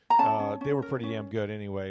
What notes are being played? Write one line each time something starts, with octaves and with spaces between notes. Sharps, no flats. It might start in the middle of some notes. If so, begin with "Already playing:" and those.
A#5
C#4 A5
C#4
C#4
A#4
C#4